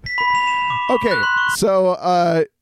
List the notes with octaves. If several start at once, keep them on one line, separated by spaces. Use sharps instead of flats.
B6
B5
F7
E7
D6
C#6
F#6
C6
C#6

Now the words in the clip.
Okay, so uh,